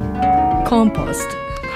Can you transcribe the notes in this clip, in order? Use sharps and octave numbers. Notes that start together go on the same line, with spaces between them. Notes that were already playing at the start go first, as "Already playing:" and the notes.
Already playing: D2 G3
B3
D#4